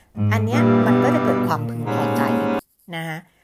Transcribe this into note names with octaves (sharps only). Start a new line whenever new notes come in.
G#2
G2 A#2 E3 G3
B2
A#2
G#2 G3 C#4